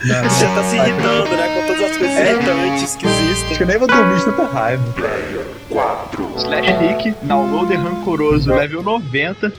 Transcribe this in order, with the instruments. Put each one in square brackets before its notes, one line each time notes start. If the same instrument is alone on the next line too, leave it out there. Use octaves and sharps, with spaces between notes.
[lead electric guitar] F#2
D#2 A#3
D#4
C#4
A#3
C#3
[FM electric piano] A#1 D#5 G6 [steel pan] G3 A4 [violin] G4 C6
[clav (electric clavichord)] C#4 B4
[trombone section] B2 A3
[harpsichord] F#3 [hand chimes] E5
[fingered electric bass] G#3 [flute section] F4
[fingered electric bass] A#1 C3
[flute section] G4 C5 D#5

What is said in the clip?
Na- Você já nessa tá se irritando, né? Com todas as coisas É. irritantes que existem. Acho que eu nem vou dormir de tanta raiva. Slash Rick, downloader rancoroso, level 90.